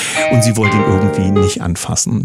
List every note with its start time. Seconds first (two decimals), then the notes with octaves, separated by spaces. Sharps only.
0.15 D#4 D#5 G5
0.64 D2 G4 C6
0.79 A#4
1.36 G#4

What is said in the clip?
und sie wollte ihn irgendwie nicht anfassen.